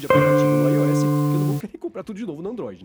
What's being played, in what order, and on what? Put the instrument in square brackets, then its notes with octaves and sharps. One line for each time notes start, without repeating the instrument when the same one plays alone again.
[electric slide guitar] D3 C5